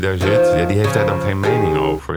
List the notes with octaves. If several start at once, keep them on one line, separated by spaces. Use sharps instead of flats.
E2 D#3 F3
C#3 F3
D#3 G4 G#4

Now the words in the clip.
daar zit. Ja, die heeft daar dan geen mening over.